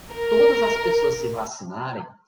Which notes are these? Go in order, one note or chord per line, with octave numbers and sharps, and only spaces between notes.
A#4